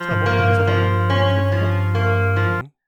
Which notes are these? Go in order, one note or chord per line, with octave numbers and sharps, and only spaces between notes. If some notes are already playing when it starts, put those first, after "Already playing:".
Already playing: F3
G2
A#3
G2
F3
C#4
F3
A#3
F3